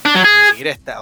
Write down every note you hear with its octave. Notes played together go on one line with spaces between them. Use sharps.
D4
F#3
G#4